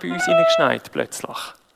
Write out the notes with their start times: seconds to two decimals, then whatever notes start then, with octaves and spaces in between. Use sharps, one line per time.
0.11 F4
0.20 F#5
0.29 E5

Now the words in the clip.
bei uns hineingeschneit plötzlich.